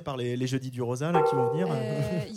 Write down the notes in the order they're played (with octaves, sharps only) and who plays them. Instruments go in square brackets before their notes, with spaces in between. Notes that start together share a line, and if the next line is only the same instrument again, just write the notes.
[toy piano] F#4 G4 A#4 B4 G5 A5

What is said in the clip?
part les, les jeudis du Rosa là qui vont venir? Euh, Il